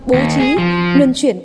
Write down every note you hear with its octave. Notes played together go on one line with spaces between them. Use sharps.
D#2
G#4
F3